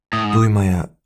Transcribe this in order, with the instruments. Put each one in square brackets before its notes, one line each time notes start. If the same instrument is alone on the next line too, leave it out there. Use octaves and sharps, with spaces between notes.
[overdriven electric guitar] A2 [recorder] D#6
[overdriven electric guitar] G#2
[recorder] D#6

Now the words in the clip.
duymaya,